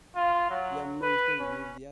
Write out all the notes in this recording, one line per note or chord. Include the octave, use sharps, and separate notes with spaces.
F4
F#3
B4
C#4